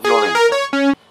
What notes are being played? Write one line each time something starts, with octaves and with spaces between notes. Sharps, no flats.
G#4
A#4
C#5
C#4